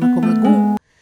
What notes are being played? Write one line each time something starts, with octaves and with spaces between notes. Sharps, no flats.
B3
A3
G#3